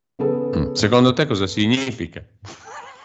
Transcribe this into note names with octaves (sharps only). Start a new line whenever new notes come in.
C#3 B3 G#4 A4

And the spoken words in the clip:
Mm. Secondo te cosa significa?